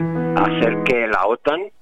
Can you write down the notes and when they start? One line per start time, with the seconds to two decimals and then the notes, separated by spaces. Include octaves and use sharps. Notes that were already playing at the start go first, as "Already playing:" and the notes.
Already playing: E3
0.15 B3
0.38 D#4
0.60 G#3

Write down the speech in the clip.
hacer que la OTAN